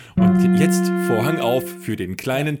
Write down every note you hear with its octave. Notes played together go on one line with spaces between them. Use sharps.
F#3 F4